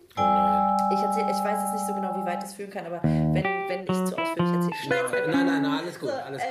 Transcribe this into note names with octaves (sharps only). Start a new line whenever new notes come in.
G3 D5 G5 G#5 E6
D#2
G4
F#3
E4
F3
A5
B4
B4
C#4